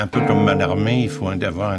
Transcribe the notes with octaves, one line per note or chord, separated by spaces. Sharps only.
D3 D#3 A#3 C4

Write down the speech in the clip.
un peu comme à l'armée, il faut avoir un